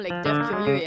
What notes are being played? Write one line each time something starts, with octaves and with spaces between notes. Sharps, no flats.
F3
D3
A#3
G#3
C#3